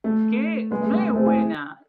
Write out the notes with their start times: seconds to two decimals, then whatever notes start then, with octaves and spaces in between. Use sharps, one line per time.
0.04 A3
0.71 G#3 B3
0.82 A3
0.94 G#3
1.04 A3
1.15 A3 C4
1.26 E4 G#4